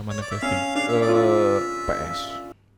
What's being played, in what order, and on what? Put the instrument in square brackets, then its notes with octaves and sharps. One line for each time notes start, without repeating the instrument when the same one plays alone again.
[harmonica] C#5
D5
E5
[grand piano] C#4 [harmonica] F5
[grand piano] D4 [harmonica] F5
[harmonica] E5
D5
[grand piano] F4
[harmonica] E5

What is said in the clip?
manifesting. Eh, PS,